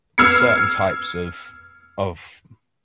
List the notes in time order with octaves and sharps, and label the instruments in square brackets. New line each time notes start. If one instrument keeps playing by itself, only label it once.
[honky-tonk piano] E6 F6 G#6 C7 C#7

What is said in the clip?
but certain types of of